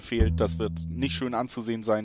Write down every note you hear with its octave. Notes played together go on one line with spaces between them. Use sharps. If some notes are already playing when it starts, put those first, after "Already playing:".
E2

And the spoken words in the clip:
fehlt. Das wird nicht schön anzusehen sein.